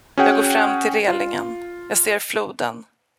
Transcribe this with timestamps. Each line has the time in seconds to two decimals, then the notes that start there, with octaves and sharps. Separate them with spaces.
0.17 C#4 F#4 G#4 F#5 G5
1.08 F4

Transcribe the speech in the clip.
jag går fram till relingen, jag ser floden.